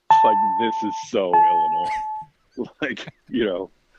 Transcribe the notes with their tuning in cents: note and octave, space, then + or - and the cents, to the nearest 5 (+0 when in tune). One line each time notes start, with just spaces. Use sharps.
A5 +10
A5 -35